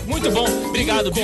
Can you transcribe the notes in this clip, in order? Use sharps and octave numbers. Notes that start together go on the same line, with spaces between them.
E4 G#4 A4 D5 D#5
G#3 A#3 C#4 G4 A#4 C5
D4
G#4 C5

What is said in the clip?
Muito bom. Obrigado, Bill.